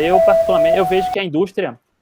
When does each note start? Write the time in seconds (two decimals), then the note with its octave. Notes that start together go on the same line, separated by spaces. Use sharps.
0.03 F#5
0.14 E5
0.43 E5
0.73 F#5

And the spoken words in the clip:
Eu, particularmente, eu vejo que a indústria,